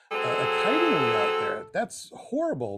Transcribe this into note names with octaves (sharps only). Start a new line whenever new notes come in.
F#3 C4 G#4 A4